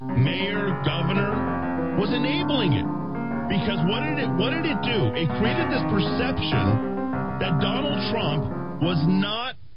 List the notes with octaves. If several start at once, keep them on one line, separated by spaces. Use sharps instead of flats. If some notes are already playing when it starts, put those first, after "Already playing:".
Already playing: C3
F#2
F#2
F#2
F#1
F#1
F#1
F1
F1
F2
F2
F2
E3
F#2
D3
D3
G#1
D3
G#1
F3
C#3
A#3
D#2
D#2
A#3
C#2
C#2
E3
C3
E3
C#2
C#2
B2
B3
B3
B2
B2
F2
D#3
G#3
F2
G#3
D#3
C2
C4
G3
C4
C2
C2
C2
C2
G#3
B2
G#3
C2
F#1
F3
F#1
F2
D3